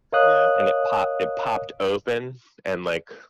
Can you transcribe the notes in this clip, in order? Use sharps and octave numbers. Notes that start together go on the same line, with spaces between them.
A#4 C#5 D#5 F5 D#6 F#6